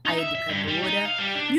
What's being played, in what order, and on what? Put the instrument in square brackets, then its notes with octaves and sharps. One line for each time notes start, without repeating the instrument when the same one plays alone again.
[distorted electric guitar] D#4
E5
E5
G2
G3
D#4
F5
G3
D4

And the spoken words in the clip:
a educadora e